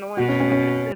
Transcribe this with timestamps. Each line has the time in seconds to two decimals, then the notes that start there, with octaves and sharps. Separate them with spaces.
0.17 B2 F#4
0.29 C#4
0.40 C#4
0.52 C#4